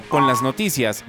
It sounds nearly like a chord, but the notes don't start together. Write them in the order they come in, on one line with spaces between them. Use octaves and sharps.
C6 A#5 G#5 C#6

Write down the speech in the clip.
con las noticias